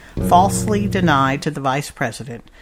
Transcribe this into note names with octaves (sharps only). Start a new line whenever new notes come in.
A#1 F#2